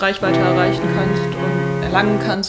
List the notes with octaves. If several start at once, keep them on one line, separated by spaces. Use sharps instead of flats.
C3 E3
C#3 F3
C#3 F3
C3 E3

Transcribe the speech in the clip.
Reichweite erreichen kannst und erlangen kannst